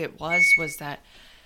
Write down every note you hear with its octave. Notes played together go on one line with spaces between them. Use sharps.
C#7